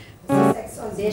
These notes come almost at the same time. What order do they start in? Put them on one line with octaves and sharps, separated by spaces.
C#4 C#3 G3 F#4 A3